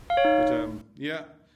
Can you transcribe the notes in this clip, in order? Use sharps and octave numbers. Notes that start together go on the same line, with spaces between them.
F5
C#5
D#4